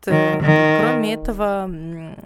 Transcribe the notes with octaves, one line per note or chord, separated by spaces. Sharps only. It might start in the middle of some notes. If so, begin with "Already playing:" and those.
D#3
D#3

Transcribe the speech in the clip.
Э, кроме этого,